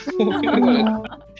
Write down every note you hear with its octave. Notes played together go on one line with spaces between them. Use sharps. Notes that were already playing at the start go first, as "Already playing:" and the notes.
F#4
D4
B3
A3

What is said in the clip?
こういうのでさ